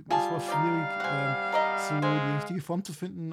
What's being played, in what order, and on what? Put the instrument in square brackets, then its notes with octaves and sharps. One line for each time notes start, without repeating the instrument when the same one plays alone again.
[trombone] G3 [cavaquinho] F4 G#5 A5 [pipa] G#4
[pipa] D#4 G4 D5 [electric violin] F5
[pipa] C4 F#4 [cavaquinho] F#5 G#5
[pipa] A#4 D5 D#5
[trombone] G#3 [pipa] C5 [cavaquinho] G#5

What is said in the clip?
es war schwierig, ähm, so die richtige Form zu finden.